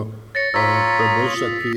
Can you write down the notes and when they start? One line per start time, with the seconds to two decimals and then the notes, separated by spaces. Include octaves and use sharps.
0.35 C#5 A6 A#6 C#7
0.54 F4 C#5 A#5 E6 B6
0.99 D#6
1.34 F4